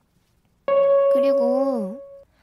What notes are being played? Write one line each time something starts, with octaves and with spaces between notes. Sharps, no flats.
C#5